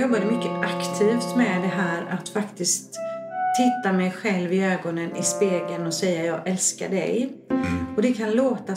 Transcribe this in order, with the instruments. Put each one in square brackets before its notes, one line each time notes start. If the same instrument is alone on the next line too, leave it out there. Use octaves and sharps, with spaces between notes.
[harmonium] F3 C#5
[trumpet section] E5
F#5
[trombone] F3 [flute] D5
[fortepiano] C4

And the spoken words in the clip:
jobbade mycket aktivt med det här att faktiskt titta mig själv i ögonen i spegeln och säga jag älskar dig. Och det kan låta